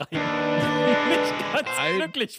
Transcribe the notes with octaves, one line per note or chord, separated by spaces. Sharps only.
D#2 D4 B4
D3 G#3
C5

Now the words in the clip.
rein. Nicht ganz nein, glücklich